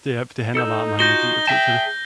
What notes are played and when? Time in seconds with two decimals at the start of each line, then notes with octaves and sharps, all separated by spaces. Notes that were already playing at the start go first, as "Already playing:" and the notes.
0.55 D#4 A4 E6 G6
0.99 F4 F#4 G#4 G6 A#6 G7
1.47 G#4 E5 G5 A5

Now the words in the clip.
Det, er, det handler meget om at have energi og tid til det.